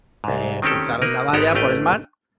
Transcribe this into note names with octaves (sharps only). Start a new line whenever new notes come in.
C2 G#2
D#3 C4 C#4 G4 A4
A#3 D#4 A#4 B4
G#1 G#3 B3 G4 A4 A#5
A1 A3 G4 B4 F5 G5